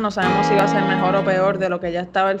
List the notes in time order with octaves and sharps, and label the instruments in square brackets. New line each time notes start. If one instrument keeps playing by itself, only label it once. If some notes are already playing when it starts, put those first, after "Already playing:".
[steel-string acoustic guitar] E3 C#4 [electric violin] A#3 [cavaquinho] G#4 D6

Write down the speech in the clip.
No sabemos si va a ser mejor o peor de lo que ya estaba el